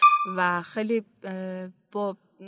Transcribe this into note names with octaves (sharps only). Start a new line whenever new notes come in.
D6 D#7